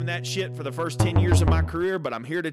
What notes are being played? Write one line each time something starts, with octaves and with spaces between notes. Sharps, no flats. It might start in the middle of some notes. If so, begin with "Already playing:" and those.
Already playing: B2
A2
G2
F#2
E2